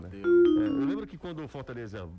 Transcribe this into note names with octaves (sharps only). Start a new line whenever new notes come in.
F4
D#4
C#4